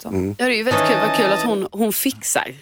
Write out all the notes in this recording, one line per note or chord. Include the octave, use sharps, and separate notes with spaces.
D#3 E3 C#4 D#5 G#5 A5